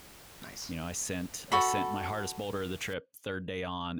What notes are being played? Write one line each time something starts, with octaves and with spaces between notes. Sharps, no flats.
F#4 A4 B5